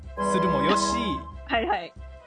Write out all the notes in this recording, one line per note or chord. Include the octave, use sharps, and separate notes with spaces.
E2 E3 G3 G#5 C6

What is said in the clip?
するもよしはいはい。